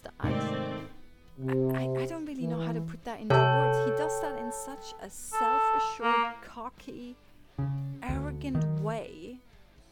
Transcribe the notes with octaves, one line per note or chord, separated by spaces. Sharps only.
G#2 C3 D#3 A3 C4 D5
C3
E3
C3 A4 C#5 G5
A4
A#3
C#3
D2
D#3